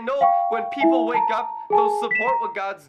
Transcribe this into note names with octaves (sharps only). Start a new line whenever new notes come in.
F5 G5 C#6
E4 E5 G#5
A5 A#5
G#4 G#5 A5
B6 E7
A#5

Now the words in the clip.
know when people wake up, they'll support what God's